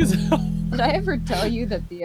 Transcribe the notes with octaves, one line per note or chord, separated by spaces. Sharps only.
E1 E3 G#3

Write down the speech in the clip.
as hell. Did I ever tell you that the